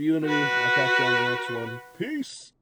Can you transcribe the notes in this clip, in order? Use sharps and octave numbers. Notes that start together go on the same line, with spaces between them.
F#4 B4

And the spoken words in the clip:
unity. I'll catch you on the next one. Peace.